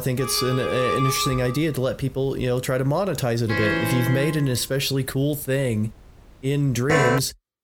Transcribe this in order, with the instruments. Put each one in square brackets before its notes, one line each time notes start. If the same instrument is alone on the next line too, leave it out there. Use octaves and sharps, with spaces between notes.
[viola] G#4 D6
[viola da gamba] E3 C5 [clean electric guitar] C#4
[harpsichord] D3 A3 C4 [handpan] B4